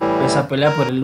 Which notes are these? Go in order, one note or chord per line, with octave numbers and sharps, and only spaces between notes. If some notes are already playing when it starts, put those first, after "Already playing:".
Already playing: A2 E3 G3
A#4